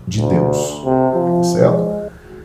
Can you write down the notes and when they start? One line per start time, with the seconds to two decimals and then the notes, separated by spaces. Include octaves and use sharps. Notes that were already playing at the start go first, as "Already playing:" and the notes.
0.17 D2
0.85 C3
1.15 F3
1.61 G#3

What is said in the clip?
de Deus. Certo?